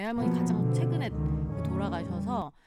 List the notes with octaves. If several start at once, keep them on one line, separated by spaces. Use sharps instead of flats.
B2 F3 F#3 G#3 A#3 B3
B2 D3 F3 C4
C#2 B2 D3 D#3
F2 A#2 D3 D#3 A3 C#4
F2 G3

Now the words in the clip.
외할머니 가장 최근에 그 돌아가셔서